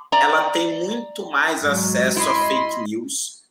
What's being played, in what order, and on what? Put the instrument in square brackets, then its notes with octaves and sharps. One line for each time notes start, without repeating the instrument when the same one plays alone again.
[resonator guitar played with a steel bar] D5 A#5
[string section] G#2 F#3
[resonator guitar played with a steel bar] E4 [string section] D#5 B5 C6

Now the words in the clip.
ela tem muito mais acesso a fake news